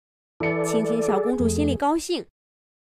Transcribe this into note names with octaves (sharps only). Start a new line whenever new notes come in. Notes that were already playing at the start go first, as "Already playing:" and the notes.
E3 A4 D5 C#7
G#4
F2 A3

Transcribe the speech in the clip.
青青小公主心里高兴，